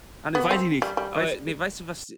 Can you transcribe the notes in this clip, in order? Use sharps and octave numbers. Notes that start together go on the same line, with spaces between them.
B3
C4
G3
G3